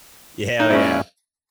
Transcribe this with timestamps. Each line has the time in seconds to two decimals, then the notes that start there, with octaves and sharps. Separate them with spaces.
0.60 D#4
0.70 A#2 G#3 C#4 E4